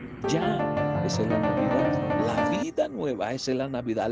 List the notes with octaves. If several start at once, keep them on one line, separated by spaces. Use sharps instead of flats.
A3 G4
D3 F4
A3 D4
D3 D4
F2
F1
A3 D#4
D4
F1
C4
F1 D4
D#4
D3 D4
A3
D4
A3
A#3 D4